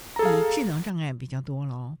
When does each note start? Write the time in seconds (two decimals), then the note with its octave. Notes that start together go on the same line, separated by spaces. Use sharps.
0.16 A#5
0.19 A4
0.22 G#4
0.25 F5